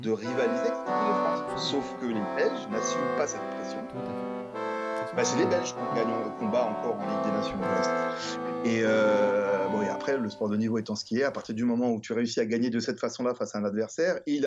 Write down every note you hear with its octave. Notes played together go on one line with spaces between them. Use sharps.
A3 C4 E4 B4
D3 F#3 B3 D4 F#4
B2 F#3 C4 G4
D3 F#3 C4 E4
A2 E3 B3 F#4 C5
G3 C4 E4
B2 G3 B3
A3 E4 A4 C5
B2 F#3 B3
D3 A3 C4 F#4
D3 F#3 A3
E3 A3 C4
E3 B3 E4 A4 C5
A2 E3 B3
C3 G3 B3 D4 A4
C3 G3 D4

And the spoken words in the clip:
de rivaliser avec cette équipe de France. Sauf que les Belges n'assument pas cette pression. Tout à fait. Bah, c'est les Belges qu'on gagne en combat encore en Ligue des Nations du reste. Et euh, bon, et après, le sport de niveau étant ce qui est, à partir du moment où tu réussis à gagner de cette façon-là face à un adversaire, il